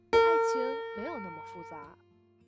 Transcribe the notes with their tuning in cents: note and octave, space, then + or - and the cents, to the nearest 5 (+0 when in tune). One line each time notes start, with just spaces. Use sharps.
A#4 -40